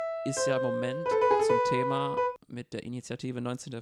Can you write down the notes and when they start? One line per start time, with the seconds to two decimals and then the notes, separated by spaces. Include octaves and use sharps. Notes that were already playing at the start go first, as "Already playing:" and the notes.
Already playing: E5
0.37 C5
1.06 B4
1.11 A4
1.21 B4
1.31 G#4
1.39 A4
1.49 B4
2.17 B4